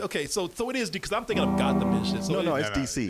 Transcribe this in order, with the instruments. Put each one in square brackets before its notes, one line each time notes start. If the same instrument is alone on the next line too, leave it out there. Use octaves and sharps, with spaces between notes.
[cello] E2 G3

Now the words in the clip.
Okay, so so it is because I'm thinking of Gotham and shit. So No, it no, it's DC.